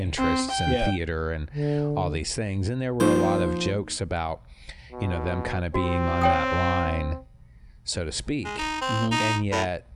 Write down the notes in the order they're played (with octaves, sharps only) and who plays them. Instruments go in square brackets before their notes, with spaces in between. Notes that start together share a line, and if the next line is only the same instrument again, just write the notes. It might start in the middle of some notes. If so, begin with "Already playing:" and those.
[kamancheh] C4
G5
[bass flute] D3
[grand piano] F3 [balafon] A#3 D#4 [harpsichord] C5
[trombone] B2
[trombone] C4 [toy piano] F#4
[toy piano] C#5 G5 D#6
[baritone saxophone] G#3
D#4
C4
D#4
A2